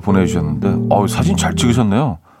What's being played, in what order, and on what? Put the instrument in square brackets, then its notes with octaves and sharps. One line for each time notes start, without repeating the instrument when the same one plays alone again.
[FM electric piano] A#2 G3 A#3 A4
A#2 G3 A#3 G4
F2 E3 G3 A#3
G4